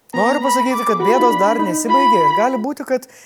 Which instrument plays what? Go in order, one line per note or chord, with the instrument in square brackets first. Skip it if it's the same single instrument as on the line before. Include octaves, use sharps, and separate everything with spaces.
[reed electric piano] B3 [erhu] A#5
[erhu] B5
D6
[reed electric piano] G#4
[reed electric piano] F#4 [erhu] B5
[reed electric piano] F4
D#4
D4
D#4
[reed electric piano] F4 [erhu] B5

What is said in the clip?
Noriu pasakyti, kad bėdos dar nesibaigė ir gali būti, kad